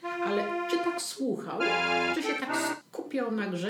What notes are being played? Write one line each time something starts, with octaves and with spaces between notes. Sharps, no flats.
F4
F2 G3 F4 F5 G#5 F6
A4 G5
A2 C3 D4 D#4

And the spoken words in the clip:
Ale czy tak słuchał, czy się tak skupiał na grze?